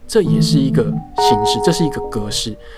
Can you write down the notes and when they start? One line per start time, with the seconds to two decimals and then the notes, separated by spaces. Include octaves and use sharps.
0.25 D#3 E3 A3
1.18 G#4 F#5 A#5